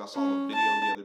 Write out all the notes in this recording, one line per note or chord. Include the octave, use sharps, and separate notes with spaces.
C#4
A5